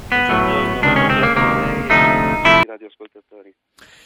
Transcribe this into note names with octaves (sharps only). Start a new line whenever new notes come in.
B3
A2 F#3 A3
C#2 C3 D#3 D4
C#4
C4
A#3
C#2 C3 D#3 A#3
D2 C3 F3 A3 D#4
C3 F3 A3 E4